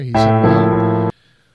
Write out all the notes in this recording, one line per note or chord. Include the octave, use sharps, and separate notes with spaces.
A2 E5 G5
F3 A#3 E4
A2